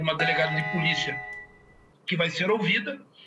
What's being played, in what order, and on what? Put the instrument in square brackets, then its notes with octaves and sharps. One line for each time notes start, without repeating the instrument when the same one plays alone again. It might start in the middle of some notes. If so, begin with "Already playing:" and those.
[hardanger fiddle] G#3 [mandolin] F#5 [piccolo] B6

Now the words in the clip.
uma delegada de polícia que vai ser ouvida,